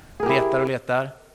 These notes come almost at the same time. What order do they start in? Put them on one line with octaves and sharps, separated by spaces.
G#4 A#4 G4 E4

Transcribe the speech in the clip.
letar och letar.